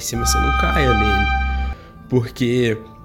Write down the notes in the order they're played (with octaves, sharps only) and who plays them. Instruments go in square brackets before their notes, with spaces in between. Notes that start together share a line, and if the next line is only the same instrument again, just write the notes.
[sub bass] C2 [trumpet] G5 [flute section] D#6